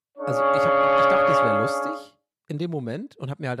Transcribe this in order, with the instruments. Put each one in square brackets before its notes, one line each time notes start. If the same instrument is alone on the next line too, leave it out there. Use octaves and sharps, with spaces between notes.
[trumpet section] C#4 D4 G#4 C#5 F5 C#6